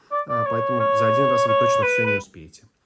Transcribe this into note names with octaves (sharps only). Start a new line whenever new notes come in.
D5
D5
C#5
C#5
C#5
B4
B4